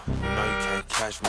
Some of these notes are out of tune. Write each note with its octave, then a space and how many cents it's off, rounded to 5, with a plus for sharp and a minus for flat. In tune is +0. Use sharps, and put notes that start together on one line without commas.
G3 +0 A#4 +25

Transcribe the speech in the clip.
You know you can't catch me.